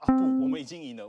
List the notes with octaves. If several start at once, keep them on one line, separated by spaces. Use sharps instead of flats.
C4